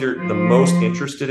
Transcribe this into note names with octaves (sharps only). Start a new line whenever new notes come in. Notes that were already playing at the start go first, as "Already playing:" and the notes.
F3